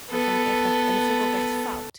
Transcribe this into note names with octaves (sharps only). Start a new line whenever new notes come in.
B3 A4